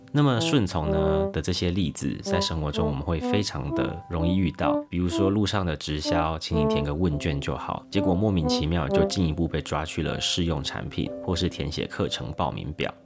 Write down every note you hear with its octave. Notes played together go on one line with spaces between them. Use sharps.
E3
G3
G3
A3
B3
E4
D4
D4
E4
D4
A3
D4
B3
G3